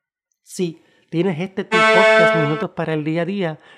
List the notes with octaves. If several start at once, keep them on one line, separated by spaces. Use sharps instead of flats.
A3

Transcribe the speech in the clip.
Si tienes este tu podcast Minutos para el Día a Día